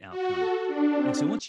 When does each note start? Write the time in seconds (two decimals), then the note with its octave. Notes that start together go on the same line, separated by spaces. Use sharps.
0.10 F#4
0.39 A4
0.68 D4
0.96 C4